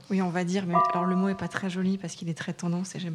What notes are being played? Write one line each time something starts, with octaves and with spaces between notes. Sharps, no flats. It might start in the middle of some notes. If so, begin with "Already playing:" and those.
F#4 E5 F5 B5 D6